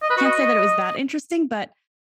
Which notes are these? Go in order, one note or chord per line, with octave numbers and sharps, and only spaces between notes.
D#5
B4
F#4
D#5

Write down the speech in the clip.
can't say that it was that interesting, but